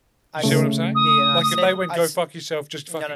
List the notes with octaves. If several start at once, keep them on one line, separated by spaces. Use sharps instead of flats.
C#3 A3
D#6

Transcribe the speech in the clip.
You I see what I'm saying? Yeah, yeah. No, I like if said- they went, I "Go s- fuck yourself," just fucking no,